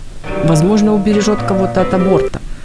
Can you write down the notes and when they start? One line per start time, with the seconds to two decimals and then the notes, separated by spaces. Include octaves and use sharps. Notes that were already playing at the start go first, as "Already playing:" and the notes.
0.24 D#3 F#3 G3
0.53 D#2
1.10 B3 C#4
1.38 A#2
1.78 C4 B4
2.00 G4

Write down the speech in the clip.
возможно, убережет кого-то от аборта.